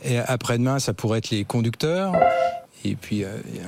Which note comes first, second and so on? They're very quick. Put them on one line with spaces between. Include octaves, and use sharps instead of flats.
E5 C5 F5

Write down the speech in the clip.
Et après-demain, ça pourrait être les conducteurs. Et puis, euh,